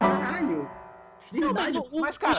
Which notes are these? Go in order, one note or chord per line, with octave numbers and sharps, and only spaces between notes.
A#1 G2 F#3 E5 B5 D6